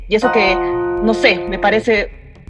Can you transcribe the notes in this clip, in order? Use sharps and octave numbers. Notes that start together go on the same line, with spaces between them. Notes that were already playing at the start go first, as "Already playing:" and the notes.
F3 D#5 F#5 A#5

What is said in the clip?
Y eso que, no sé, me parece